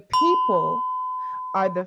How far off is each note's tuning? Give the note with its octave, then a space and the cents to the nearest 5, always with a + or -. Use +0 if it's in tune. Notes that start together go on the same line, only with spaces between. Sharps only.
B5 +45